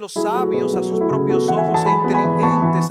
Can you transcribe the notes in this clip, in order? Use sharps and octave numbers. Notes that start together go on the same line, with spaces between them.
F#3 E4 G#4
A3 F#4 A4
A4
B2 G#4 B4
F#3
A3
E4
C#3
B3 F#4 A4
E3 F#5
E5 G#5
E3
A5
G#3 G#5 B5
B3
G#5 B5
E3
B3 A5 C#6
E3